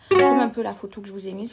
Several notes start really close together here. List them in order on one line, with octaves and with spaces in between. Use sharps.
G4 F#4 C#4